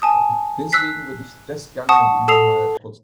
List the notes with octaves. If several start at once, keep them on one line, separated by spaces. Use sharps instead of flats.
G#5 A5 D#6
E6 F#6 B6 C7
F#5 A5 C#6 D#6
A4 A5 D#6 E6 C7 F7